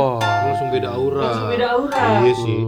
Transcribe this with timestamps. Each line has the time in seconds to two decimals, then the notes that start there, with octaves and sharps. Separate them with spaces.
0.21 F4 F5 A5
1.92 G4 A5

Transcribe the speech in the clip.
Wah. Langsung beda aura. langsung beda aura Iya sih.